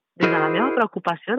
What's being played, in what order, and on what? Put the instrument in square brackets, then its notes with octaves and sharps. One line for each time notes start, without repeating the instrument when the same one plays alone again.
[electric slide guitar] E4 F#4 G#4 A#4 C5 D#5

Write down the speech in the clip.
des de la meva preocupació